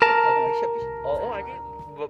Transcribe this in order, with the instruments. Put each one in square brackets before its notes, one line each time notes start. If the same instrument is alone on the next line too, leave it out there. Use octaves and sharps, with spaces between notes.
[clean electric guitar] A#4 A5